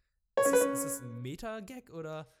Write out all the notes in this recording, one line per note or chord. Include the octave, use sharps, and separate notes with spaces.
C#5
C#4
B4
C#4